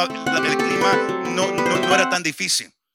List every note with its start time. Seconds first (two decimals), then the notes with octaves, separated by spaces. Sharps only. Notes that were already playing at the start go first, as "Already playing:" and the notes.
Already playing: C4
0.10 A3
0.26 C4 F#5
0.37 G4
0.43 A3
0.48 G4
0.59 B3 A4
0.71 A4
0.76 G3
0.81 B4
0.93 C4 A4
1.09 F#3
1.25 B3
1.42 G3
1.58 B3 B4
1.66 C5
1.75 F#3 E5
1.83 G5
1.91 C4 F#5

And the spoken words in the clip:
el clima no, era tan difícil.